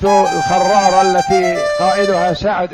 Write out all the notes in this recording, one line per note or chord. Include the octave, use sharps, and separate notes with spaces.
G#5
G5
G5
F5
E5
D5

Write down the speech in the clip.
الخرار التي قائدها سعد